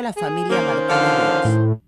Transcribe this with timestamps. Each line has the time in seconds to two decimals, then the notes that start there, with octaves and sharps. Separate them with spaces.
0.17 G#4
0.50 D#3 A#3 C#4 C5
0.89 D3 F3 F5
1.45 A2